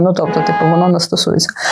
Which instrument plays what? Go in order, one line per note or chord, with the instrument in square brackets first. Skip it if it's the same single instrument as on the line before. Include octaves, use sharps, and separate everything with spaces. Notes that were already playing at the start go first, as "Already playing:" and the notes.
[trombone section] A2 G#3 B3 G#4